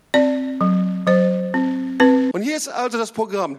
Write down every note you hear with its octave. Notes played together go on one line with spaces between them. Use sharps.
C4 D5
F#3
F#3 C5
C4
C4 B4